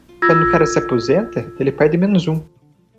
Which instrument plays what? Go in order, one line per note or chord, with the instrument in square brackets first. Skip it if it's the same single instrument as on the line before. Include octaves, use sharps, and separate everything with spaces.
[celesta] F4 E6 G#6 A#6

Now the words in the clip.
Quando o cara se aposenta, ele perde menos um.